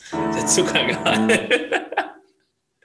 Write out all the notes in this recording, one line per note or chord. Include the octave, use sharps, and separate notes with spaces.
E2 D3 A3 E4
E2 D3 A3 E4
E2 D3 A3 E4
A2 A3 E4 G4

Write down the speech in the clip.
Der Zuckergehalt.